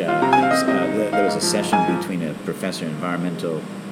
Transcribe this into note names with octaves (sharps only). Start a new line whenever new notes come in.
F4
C3 A#5
G#5
C4 F5
C4 D#5
C3 D#5
D#4
D#4
D#4 F5
G#2
F3
G#2
G#2 G#5
F3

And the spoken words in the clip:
Uh, uh, there, was a session between a professor of environmental